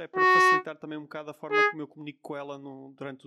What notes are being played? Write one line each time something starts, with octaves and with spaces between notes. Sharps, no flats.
F#4
G#4